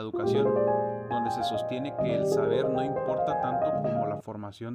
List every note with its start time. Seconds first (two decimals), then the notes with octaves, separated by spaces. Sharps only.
0.13 F4
0.23 A#2 G#3 G4
0.35 G#4
0.45 C5
0.56 D5
0.67 G#5
1.11 G#5
1.26 G5
1.40 F5
1.54 D#5
1.98 C3 D#3 G3 D#5
2.09 D5
2.20 G4
2.32 G#4
2.45 A#4
2.53 C5
2.63 D#5
2.75 G5
2.85 G5
2.96 C5
3.08 D#5
3.18 F5
3.30 G#5
3.40 G5
3.52 F5
3.62 D#5
3.73 D3 G#3 F5
3.84 D#5
3.95 F5